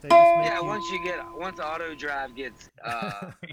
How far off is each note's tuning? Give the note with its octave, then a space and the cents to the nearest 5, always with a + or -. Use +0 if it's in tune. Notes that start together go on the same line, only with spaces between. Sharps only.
F4 -45